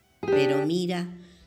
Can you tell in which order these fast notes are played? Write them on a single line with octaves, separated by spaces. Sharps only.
G#4 G4 D4